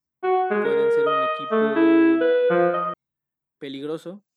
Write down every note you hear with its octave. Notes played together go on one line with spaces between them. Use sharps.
F#4
G#3
A#4
D#5
A3
E4
B4
F3
D#5